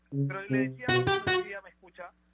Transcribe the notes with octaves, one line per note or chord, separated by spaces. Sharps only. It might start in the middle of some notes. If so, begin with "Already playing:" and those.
C#3
C3
B2 F#4
G4
F#4